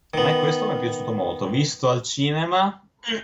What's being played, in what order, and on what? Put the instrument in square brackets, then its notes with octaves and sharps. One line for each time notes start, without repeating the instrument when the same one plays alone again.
[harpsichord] D#3 B3